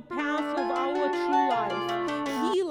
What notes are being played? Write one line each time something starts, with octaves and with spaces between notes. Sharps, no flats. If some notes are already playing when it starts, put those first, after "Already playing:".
F4
A3 D4
A3
F4 G#5
D4
D4 F#4
D4 F4
F#4 A5
F4 G#4
F4 D5
A3
A3 D4
A3 C#4
B3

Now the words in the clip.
path of our true life. Heal